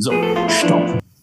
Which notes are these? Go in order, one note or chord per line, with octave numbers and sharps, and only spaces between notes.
A2 F3 B3 G#4
A4
F4
E4
A2 F3 B3 D4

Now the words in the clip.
So, stopp.